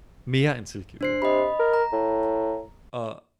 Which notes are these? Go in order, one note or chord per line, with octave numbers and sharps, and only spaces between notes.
D4 C5 C7
C3 D#5 B5
A#4
A#5
A2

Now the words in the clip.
mere end tilgivet. Og